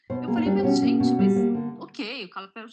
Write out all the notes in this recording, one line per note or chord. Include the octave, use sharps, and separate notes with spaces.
B2 C5
A#3 G#4
D#4
G3 D4
C4
B2 C#4
A#3
B2
G3
A#3
D3